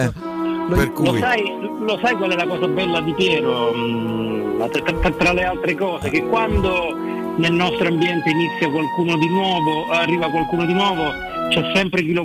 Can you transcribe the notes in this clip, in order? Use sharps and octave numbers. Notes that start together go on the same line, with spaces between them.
F#3 C#4 E4
D#3 F#3 A#3 C#4 D#4
F#3 C#4
E4
D#3 G#3 B3 F#4
G#4
E3 B3 A#4
E3 G#3 C#4
F#4
E3 G#3 C#4 A#4
F#3 C#4
G#4
E3 A#3 C#4 F#4
E4
F#3 A#3 C#4 E4
F#3 A#3 C#4 A#4
G#5
D#3 F#3 A#3 A#5
A#5
D#3 A#3 C#4 A#5
A#5
E3 B3
G#5
F#3 C#4 F#5
F#5
E3 B3 E5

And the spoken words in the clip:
Eh, Lo- per Lo cui sai, lo sai qual è la cosa bella di Piero? Mm, tra, le altre cose, che quando nel nostro ambiente inizia qualcuno di nuovo, arriva qualcuno di nuovo, c'è sempre chi lo